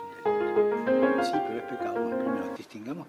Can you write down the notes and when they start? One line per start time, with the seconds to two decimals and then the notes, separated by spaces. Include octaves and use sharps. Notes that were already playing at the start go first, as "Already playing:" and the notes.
Already playing: A#4
0.25 G#3 G#4
0.40 F4
0.56 G#3 G#4
0.71 A#3 A#4
0.86 C4 C5
1.02 C#4 C#5
1.17 F4 F5
1.33 G4 G5
1.80 F4 F5
1.95 A#3 A#4
2.11 C4 C5
2.26 C#4 C#5